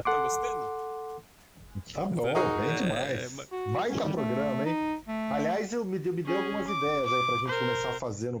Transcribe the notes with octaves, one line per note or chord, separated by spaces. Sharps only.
A4 F#5 C6 D6
D#4 F#4 G#4 A#4 D#5 F#5
F#4
C#4
G3
A3
D#4
A3
C#4 G#4
D6
D6
A#4 C5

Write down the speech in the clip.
Tá gostando? Tá bom, bem É, demais. mas- Baita programa, hein? Aliás, eu me deu, me deu algumas ideias aí pra gente começar a fazer no